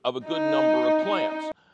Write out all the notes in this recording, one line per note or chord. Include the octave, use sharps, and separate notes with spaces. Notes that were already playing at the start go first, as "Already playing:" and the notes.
D#4
D#4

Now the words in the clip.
of a good number of plants.